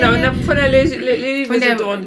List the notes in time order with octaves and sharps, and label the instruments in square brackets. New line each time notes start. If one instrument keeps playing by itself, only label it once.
[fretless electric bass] E1 C2 F#2 A#2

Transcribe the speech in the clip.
Genau, von der Lady, Lady Von der Whistledown.